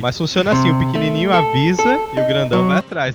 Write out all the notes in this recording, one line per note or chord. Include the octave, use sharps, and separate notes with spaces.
C3
A3
A4
A4
D#4
F#3